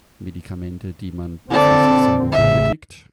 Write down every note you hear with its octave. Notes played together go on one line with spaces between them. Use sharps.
A#2 D3 C4 A4 D5
A1 C#3 E5